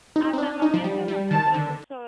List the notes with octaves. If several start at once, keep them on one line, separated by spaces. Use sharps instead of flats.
D#4
C4
D4
D#4
F3
G3
G3
D#3 A5
D3